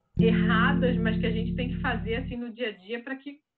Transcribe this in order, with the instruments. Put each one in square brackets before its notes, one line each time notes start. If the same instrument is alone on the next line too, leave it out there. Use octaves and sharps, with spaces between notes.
[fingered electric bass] D1 F3 A3